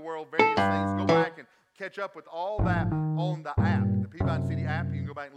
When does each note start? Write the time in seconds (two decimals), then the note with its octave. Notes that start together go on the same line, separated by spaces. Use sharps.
0.39 A4
0.57 G2
1.09 E3
2.59 G1 A2 F3
2.92 D#3
3.58 G2 A#2 G3
4.20 F#2 C3